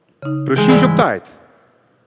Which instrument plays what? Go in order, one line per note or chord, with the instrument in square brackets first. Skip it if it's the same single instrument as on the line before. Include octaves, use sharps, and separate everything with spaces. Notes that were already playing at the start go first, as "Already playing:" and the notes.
[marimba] C#3 D#4
[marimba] E3 [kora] G#3 G5
[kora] G#2 E4 [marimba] E3 G3 D5